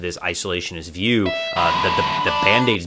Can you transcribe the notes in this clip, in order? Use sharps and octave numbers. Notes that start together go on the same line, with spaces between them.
E5
F#2 D3 B5
D4